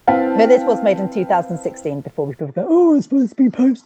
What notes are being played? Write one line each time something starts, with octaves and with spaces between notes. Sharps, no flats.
C4 E4 B4 F5 G5 A5